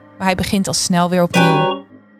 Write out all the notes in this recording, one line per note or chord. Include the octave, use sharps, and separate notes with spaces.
G3 C#4 F#4 B4 G5 G#5 A#5 C#6